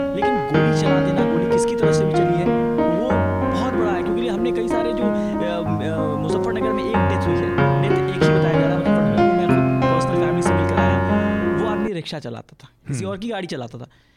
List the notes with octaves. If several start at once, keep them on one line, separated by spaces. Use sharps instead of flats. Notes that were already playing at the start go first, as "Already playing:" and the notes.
Already playing: C#4
G#4
D#3
C#4
A#3
A#4
D#3
F4
A#3
D#4
F#2
C4
F3
F3
F3
D#4
G#3
D#4
G#2
C4
F#3
C4
F#2
F3
C#3
F#4
D#3
C#4
G#3
F4
C3
C4
F3
F#2
F#2
G#3
F3